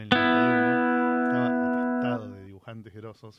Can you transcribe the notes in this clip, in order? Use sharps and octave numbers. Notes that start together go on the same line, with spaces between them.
B3 E4